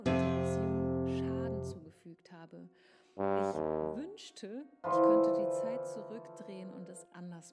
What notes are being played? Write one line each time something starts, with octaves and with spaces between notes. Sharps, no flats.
F2 C3
G2
D#2
D3 E3 F3